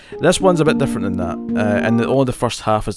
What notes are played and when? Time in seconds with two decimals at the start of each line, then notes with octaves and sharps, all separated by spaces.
0.12 G#4
0.40 D4
0.67 A#3
0.94 A#3
1.22 F4
1.49 A#3
1.77 G4